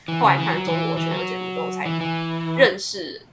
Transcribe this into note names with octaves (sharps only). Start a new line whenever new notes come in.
E3
C#3
E3
F#3
E3
E3
F#3
E3
E3